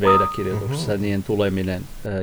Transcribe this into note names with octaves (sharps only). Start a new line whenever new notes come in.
D5 A#5 D#6 E6